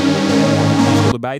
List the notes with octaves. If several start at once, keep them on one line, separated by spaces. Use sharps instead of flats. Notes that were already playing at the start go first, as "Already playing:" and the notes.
Already playing: G2 D#3 C#4
G#2 D#3 C#4
A#3